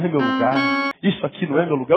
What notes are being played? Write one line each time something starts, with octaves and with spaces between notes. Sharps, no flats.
C4
C#4 C#6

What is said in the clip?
é meu lugar. Isso aqui não é meu lugar.